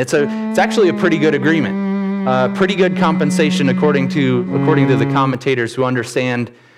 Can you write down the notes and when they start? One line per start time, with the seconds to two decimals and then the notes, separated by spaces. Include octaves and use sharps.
0.15 A3
0.77 G#3
1.39 G3
2.63 F#3
4.49 C#3